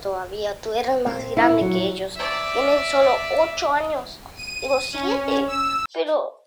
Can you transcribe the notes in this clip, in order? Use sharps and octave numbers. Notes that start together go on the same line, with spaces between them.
C4
E4
F#3
D5 E5
D#7
C#4
E6